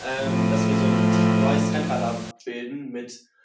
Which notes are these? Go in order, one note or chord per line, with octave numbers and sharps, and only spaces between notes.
A2 F3